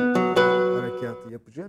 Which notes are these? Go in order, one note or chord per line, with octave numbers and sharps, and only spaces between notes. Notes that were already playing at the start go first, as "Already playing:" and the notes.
Already playing: B3
F#3
F#3 B4